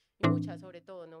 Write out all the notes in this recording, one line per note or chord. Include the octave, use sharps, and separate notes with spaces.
A2 E3 C4 D4